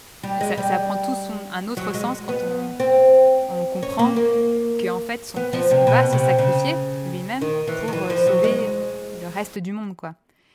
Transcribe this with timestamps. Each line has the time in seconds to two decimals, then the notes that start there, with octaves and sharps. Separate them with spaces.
0.23 G3
0.41 G#3
0.58 G3
1.77 F#3
1.94 G#3
2.29 B3
2.80 C4
3.83 C#4
3.99 A#3
4.16 A#3
5.36 B3
5.53 F3
5.71 C3
5.87 B2
6.13 C3
6.39 C#3
7.41 D#3
7.67 E3
7.88 D#3
7.93 E3
8.10 F3
8.27 F#3
8.44 G#3